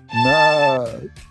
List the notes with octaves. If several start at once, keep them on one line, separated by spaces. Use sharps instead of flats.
A5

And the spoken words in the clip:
Na